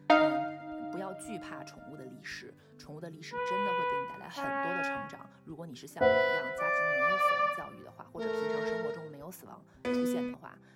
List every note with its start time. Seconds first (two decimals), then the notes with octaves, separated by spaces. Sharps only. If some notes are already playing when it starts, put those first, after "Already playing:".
0.10 D#4 F5
3.33 B4
4.38 C#4
6.01 B4 C5 E5 F#5
6.59 D5
8.18 A3 A#4
9.85 B3